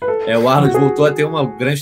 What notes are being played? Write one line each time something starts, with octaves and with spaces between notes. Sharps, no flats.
B4
A4
F#4
G#4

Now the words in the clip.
É, o Arnold voltou a ter uma grande